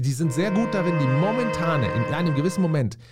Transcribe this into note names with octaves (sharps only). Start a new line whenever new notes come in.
D#3 C5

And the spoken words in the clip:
die sind sehr gut darin, die momentane, in einem gewissen Moment,